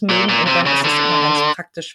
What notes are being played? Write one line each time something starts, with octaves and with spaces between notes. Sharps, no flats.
A#2
A#2
C3
C#3
D3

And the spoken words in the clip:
mögen. Und dann ist es immer ganz praktisch,